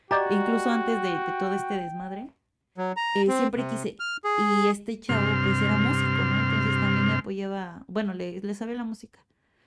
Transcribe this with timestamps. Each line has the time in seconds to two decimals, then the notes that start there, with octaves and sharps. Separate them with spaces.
0.11 F#4 G4 D5 D#5 G5 A#5
2.78 F#3
2.97 A#5
3.28 C4
3.56 C3
4.00 F6
4.24 G#4
5.09 G2 C3 C6 F6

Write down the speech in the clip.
incluso antes de, todo este desmadre, eh, siempre quise, y este chavo pues era músico, ¿no? Entonces también me apoyaba, bueno, le, le sabía la música.